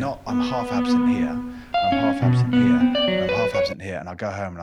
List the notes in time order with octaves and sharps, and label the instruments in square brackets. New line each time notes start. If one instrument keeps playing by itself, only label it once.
[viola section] B3
[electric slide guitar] F5
C#4
B2
B3
C4
D5
F#3
B4
C#5